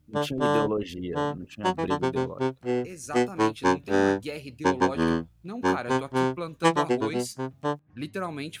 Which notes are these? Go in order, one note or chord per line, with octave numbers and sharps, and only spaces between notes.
D3
D3
D3
F#3
E3
D3
C3
C3
C3
B2
B2
A2
F#2
G2
F#2
F#2
E2
F#2
C3
C3
E3
D3
B2
A2
B2
C3
D3